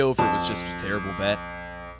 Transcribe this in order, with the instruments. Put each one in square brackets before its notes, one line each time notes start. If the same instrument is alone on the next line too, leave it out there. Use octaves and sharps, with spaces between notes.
[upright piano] F2 [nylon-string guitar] A5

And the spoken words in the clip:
over was just a terrible bet.